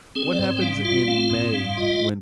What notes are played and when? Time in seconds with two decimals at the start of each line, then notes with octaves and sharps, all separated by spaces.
0.15 C4 G#4
0.32 D5
0.39 G#2 C5
0.57 G5
0.61 G3 F5
0.85 F4 F5
1.08 C4 F5
1.30 G#2 F5
1.53 G3 F5
1.64 F5
1.77 F4 D#5